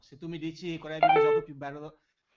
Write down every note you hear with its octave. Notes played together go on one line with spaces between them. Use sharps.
F5
G5
A4